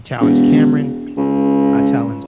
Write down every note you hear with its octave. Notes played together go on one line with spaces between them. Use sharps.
E1
C#2